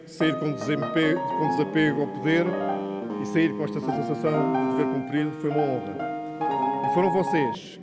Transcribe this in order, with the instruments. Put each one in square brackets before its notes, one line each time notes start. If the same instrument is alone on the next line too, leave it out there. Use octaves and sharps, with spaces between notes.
[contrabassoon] F2 [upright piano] D#5
[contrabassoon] G2
[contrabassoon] G#2 [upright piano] D#5
[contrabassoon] A#2
[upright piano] D#5
D#5
[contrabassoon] F2 [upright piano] C#5
[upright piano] A#5
[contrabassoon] F2 [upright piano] A#5
[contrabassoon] F2 [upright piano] G#5
[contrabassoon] G2
G#2
A#2
G2
G2
G2
[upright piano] C#5
D#5
F5
G5
[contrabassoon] A#2
G#2
C3
[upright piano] G5
[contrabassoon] A#2 [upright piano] F5
[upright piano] D#5
[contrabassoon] C3 [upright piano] F5
[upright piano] G5
[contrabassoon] D#3
[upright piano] F5
G5
[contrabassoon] C#3
[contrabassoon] D#3 [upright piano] F5
[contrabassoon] D#3 [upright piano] G#5
[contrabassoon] C#3 [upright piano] A#5
[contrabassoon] C3
[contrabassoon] C#3 [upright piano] G#5
[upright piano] A#5
G#5
A#5
G#5
A#5
G#5
A#5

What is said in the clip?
sair com, com desapego ao poder e sair com esta sensação de dever cumprido foi uma honra. E foram vocês